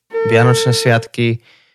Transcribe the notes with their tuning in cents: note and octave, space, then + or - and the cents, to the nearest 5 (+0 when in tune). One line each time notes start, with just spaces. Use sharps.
A4 +45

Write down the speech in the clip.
vianočné sviatky.